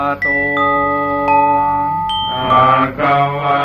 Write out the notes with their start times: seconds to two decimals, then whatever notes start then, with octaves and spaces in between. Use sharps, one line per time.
0.22 B6
0.57 D#6
1.28 A5
2.09 G7
2.50 D6